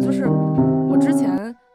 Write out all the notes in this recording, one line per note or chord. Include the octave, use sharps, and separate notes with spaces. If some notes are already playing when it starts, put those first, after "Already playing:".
Already playing: C3 G3
D#3
C3
C#4